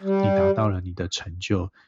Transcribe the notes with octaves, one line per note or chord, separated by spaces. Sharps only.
G3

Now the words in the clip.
你达到了你的成就，